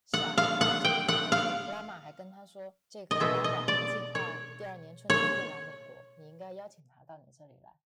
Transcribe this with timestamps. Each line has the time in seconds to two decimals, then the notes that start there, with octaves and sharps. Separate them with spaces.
0.14 F#5
0.38 F5
0.61 F#5
0.85 G5
1.09 F#5
1.32 F5
3.11 D#5
3.20 B2 G#3 E5
3.44 D#5
3.68 D5
4.15 C#5
5.10 C#5